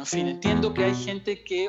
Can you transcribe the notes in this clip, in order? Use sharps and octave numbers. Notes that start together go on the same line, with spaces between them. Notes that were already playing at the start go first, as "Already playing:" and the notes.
F3
E2
B2